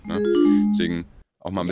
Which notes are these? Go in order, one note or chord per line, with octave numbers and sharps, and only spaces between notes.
G#3
G#4
F4
D4
G#3